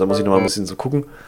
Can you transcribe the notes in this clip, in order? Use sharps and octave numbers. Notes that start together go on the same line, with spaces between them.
D3
A2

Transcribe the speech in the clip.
Da muss ich noch mal ein bisschen so gucken.